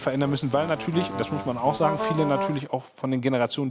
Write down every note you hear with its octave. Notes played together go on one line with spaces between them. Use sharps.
F#2
A2
G2
A2
G2
G2
G2
A2
G3
A3
G3
G3